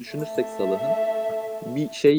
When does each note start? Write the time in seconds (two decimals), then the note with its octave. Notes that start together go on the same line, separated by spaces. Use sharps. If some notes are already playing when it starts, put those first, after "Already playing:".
0.13 A3 E5